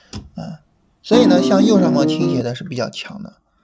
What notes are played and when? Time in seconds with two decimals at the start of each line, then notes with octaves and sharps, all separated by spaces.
1.12 A#1
1.23 E1
1.36 C3
1.56 E1
1.74 B1
1.99 D#3
2.20 F2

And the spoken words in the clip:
啊。所以呢，向右上方倾斜的是比较强的